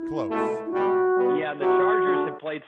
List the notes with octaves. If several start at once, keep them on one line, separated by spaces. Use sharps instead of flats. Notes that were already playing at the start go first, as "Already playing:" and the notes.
Already playing: E4
C#2 B2 A3
E4
C#2 B2 G3 F#4
B2 G3 B3
B2 F#3 C#4 E4 F#4 G4
C#3 F#3 A3 D4